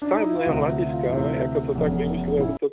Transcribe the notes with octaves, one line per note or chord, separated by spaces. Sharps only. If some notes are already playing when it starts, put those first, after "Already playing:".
D4
D#4
E4
F4
D2 C3 E3 F#4
F#4
F4
D2 C3 E3
F1 E2 C#3
C#3 E4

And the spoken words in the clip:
stavebného hľadiska, ako to tak vymysleli, aby to